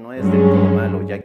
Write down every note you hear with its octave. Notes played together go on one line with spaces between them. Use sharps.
G2 F#3 G#3 C#4